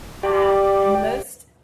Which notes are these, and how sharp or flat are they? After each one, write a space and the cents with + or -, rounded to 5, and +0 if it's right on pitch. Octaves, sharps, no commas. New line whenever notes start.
G4 +0 D5 +15